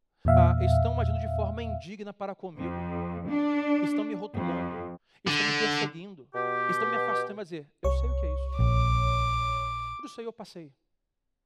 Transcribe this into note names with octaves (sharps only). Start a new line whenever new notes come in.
E2 A#2 E5 F5
F2
D4
F2
D3
B2 G4
C2 C#5 C#6
A#1 D6